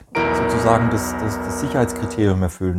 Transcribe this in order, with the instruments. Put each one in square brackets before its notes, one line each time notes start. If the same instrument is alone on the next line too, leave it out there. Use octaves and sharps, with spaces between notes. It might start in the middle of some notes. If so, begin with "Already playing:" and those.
[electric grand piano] B1 E2 E4 A#4 A#5 D7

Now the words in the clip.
sozusagen das, das, das Sicherheitskriterium erfüllen.